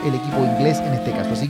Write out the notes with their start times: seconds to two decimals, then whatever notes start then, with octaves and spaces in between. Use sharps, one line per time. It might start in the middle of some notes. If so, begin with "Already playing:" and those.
Already playing: D#4 F#4
0.32 F3 A3
1.12 A3 C4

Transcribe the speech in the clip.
el equipo inglés en este caso. Así